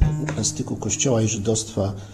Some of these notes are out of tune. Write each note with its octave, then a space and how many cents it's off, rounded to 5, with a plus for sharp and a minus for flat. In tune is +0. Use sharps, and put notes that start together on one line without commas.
D#3 -40 D#4 -30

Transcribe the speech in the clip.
na styku Kościoła i żydostwa